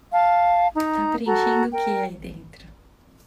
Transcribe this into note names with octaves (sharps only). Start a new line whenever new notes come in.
F5 A5
D#4 A#5
F#4 A4 A#5
A#4 G5